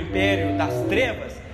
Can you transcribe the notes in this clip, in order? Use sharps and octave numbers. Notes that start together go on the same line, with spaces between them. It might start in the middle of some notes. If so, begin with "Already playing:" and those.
G2
G2
B2
A2
F#2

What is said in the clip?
império das trevas